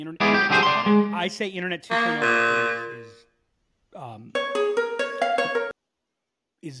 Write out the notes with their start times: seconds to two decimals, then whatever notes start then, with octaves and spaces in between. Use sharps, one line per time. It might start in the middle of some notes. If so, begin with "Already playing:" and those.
0.20 G#3 B3 E4 G#4 D5
0.34 G4
0.50 D3 F#3 G4 G#4 C5
0.63 D5 C6
0.86 G#3
1.90 A#3
2.21 A#2
4.35 C#5
4.55 G#4
4.77 A#4
4.99 C#5
5.22 F5
5.38 C#5
5.55 A#4